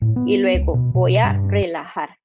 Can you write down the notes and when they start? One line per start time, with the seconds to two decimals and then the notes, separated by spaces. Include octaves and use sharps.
0.02 A2
0.16 B3
0.54 C#2
0.74 B2
0.95 B2
1.24 G2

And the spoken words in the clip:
y luego voy a relajar.